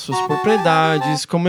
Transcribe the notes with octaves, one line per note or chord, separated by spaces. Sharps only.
F#4 A#5
F#4 A5
G4 G#5
A5
C4 G#5
G4 G5
C4 A5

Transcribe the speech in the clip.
suas propriedades, como